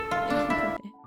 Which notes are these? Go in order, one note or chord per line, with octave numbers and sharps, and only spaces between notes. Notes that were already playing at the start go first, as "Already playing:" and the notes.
Already playing: A4
F4
D4
E4